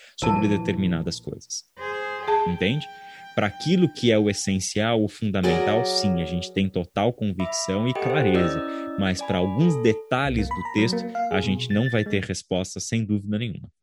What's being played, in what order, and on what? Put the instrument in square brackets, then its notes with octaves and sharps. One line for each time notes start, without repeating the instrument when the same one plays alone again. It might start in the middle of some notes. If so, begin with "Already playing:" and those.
[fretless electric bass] A#1 E3 [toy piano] A#4 A5
[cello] G#4 C5
[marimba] G#4 A5 [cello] G5
[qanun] F#3 G#4 A#4 D5
[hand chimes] E5 B5 D6
G4 A4 D#5 F#5 G5
C5
C#4 E4 D5 D#5 E6
D5 G#5 B5
A4
[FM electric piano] C2
A#3
B5
A#5
F#3
A#3
F5
G#4
B2
A6
A6
G#3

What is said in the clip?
sobre determinadas coisas. Entende? Para aquilo que é o essencial, o fundamental, sim, a gente tem total convicção e clareza, mas para alguns detalhes do texto, a gente não vai ter resposta sem dúvida nenhuma,